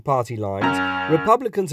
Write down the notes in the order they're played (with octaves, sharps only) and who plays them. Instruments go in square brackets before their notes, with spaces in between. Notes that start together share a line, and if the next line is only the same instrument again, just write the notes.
[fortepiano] F#2 A#5 [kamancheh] C#4 F6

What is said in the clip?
party lines, Republicans